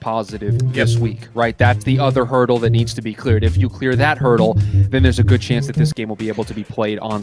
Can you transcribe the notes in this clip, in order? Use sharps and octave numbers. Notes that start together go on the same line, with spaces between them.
A#2
C3
A#2
G#2
C3
A#2
G2
F2
G2
A#2
C#3
F3
G#2
G2
F2
G#2
G2
C#3
D#3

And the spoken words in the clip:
positive this week, right? That's the other hurdle that needs to be cleared. If you clear that hurdle, then there's a good chance that this game will be able to be played on